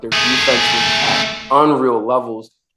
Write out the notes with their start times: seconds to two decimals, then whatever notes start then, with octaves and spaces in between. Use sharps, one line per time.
0.13 A3 G#4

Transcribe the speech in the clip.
Their defense was at unreal levels.